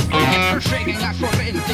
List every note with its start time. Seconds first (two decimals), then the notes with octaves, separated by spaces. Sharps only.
0.13 D#3
0.22 C3
0.30 F#3